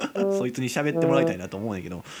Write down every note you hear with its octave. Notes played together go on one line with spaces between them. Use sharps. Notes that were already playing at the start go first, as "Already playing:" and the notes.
G3
E3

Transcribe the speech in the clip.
そいつに喋ってもらいたいなと思うんやけど